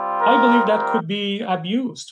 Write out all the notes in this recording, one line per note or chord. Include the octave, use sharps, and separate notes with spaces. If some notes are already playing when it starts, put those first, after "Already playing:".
Already playing: G3 C4 F4
A#4
G3 C4 F4 A#4